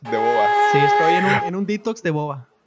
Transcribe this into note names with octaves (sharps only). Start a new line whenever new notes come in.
G#4